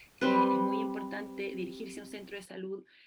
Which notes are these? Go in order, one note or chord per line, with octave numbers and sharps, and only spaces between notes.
G3 C4 B4